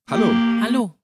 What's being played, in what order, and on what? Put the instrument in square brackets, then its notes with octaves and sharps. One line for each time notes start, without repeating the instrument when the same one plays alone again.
[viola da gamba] A#3 [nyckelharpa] G4